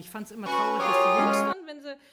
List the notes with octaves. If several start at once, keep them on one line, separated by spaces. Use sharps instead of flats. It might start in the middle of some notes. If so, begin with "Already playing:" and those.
C#4 F#4 B4 C#6
F#3 F4 G4 G#4 A#4 C#5
G#3 C#4